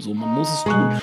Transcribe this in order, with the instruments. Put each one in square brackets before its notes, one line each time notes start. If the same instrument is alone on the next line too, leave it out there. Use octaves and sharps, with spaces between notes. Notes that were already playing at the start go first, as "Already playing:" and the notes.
[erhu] D#4
[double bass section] B2 [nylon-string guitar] G#3 [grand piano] G#4 C#6 F#6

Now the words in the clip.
So, man muss es tun.